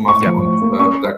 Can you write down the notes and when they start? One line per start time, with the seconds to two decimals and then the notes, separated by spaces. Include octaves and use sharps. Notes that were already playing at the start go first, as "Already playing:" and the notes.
Already playing: A3
0.08 A2 C#6
0.26 F3
0.44 A2
0.62 A#3
0.79 C#4 C#6